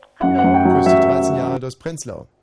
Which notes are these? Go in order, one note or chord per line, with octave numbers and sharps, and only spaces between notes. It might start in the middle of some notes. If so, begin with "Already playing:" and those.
F#2 F#5
F#5
F#2
G5
F#3
F#5
F#3 E5